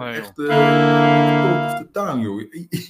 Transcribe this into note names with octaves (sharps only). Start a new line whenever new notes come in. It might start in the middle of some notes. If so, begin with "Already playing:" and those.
D3 A#3 E4 F5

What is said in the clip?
nee, echt, uh, je bent de talk of the town, joh.